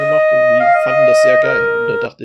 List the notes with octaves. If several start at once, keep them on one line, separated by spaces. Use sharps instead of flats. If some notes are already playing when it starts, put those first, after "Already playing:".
Already playing: D#5
F5
D#5
D#5
A#4